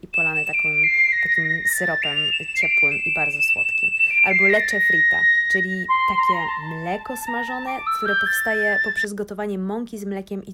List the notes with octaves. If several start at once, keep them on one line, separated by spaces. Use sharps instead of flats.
E7
E7
D7
C7
A#6
A6
F7
E7
C7
D7
E7
D7
C7
A#6
A6
A#6
C6
A#5
C6
A#5
A5
A5
A5
A#5
A5
D6
E6
G6
A6